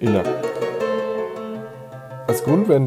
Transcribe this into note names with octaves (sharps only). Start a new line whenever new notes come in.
F#3 F4 A4
C3 D#4 F#4
C3 A#4 C#5
F#3 A#4 C#5
A3 A4 C5
A3
F#3
A3
C3
C3
C3
C3
F#3 F#4 A#4
F#3 A4 C5